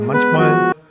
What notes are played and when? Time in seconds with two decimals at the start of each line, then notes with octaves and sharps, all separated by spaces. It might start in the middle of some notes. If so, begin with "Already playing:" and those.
Already playing: G#3
0.13 B3 B4
0.38 F3 F#4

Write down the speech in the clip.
Manchmal